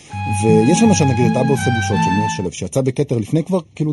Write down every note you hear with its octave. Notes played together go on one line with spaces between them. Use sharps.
G2 G#5
E3 A3
G2
E3 A3
G2 G5
E3 A3 A5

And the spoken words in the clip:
ויש למשל נגיד את אבא עושה בושות של מאיר שלו, שיצא בכתר לפני כבר כאילו